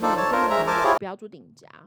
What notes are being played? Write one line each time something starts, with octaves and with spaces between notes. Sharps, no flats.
D4 D#4 F4 A4 C5 D5
C#5 A5
D4 F4 A#4 C5
G#3 E5 A#5
A#4 C5 G#5 A5 D6
E4 F4 G4 G#4 C#5